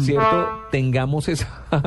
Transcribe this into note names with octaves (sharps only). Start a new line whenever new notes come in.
A3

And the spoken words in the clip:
¿cierto? Tengamos esa,